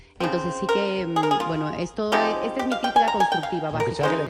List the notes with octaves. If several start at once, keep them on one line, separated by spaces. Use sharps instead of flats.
C#3 F3 C4
A#4
G#4
A#4
G#4
F4
C3 F3 G#3 D#4 G4
G4
F5
G5
G#5
A#5
G#5
G5
F5
A#4
C#3 G#3 D#4 C5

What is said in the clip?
Entonces sí que, mm, bueno, esto, esta es mi crítica constructiva, Aunque sea que le básicamente, ¿no?